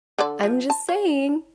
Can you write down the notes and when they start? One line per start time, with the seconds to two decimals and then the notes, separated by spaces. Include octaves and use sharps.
0.18 D3 A4 D5
0.43 F3
0.70 A5
0.89 C#5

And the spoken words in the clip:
I'm just saying.